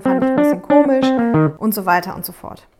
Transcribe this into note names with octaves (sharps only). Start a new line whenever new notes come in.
C4
C4
D4
D4
C4
A#3
D#3